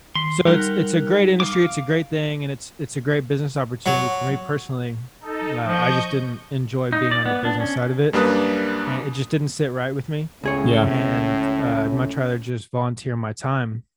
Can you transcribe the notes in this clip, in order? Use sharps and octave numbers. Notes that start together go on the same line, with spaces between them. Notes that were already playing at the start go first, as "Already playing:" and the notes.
D#3 C6 B6 C7
G3 D#4 G4 A#4 F#5
F5 D6
F#3
D#4 A4
F3 D#5 C#6 G6
D#4
D5
B3
D4
C#4
F#2 G3 A#3 D4 B4 D#6
C#2 A2 C#4 G#4 C#5